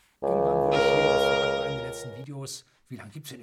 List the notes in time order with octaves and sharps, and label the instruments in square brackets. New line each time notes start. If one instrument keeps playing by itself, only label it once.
[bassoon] C#2
[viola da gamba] A#4